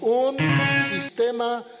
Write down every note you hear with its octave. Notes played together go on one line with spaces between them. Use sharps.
D#3
C#3
C#4